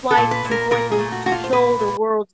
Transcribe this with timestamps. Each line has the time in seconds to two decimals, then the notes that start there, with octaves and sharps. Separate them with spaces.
0.11 A4
0.17 A#2
0.31 B4
0.45 A#2
0.51 A#4
0.71 A#2 A#4
0.92 G#4
0.99 A3
1.12 F#4
1.26 A#2 F#4
1.32 F4
1.44 C5
1.53 A#2 B4
1.79 A#2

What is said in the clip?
why it's important to show the world